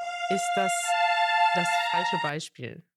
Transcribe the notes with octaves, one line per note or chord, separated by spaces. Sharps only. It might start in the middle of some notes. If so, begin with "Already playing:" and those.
Already playing: F5
F5
A5
A#5